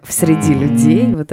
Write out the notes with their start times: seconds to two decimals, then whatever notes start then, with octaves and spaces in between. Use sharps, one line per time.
0.19 G#2
0.61 A#2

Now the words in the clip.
в среди mm-hmm. людей, вот